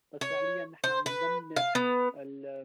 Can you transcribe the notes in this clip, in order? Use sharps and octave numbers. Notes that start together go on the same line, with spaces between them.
C#5
C5
B4
F5
B3